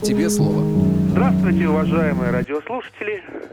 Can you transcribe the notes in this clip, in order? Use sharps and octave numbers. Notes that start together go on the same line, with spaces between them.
G#3
D#3
F#2
F#2
E3
E2
C#3